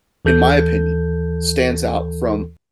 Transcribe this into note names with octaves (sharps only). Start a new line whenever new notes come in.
D#2 E3 A4 G6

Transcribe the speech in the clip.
in my opinion, stands out from